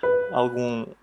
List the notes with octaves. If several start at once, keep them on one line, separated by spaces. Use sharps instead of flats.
B4